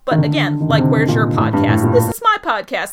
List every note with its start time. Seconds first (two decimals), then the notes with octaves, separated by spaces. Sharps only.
0.11 D#3
0.18 D3
0.60 D#3
0.70 D3
0.78 C3
1.08 A#2
1.38 A2
1.53 G2
1.69 A2
1.83 A#2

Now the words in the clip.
But again, like, where's your podcast? This is my podcast.